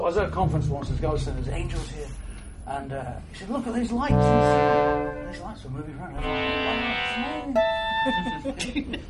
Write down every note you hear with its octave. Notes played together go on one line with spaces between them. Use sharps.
D#2
D2 B2 D3 D#3
E1 D2 C3
B1 D3 D4 C5
F2 C3 B3 C4
E5 A5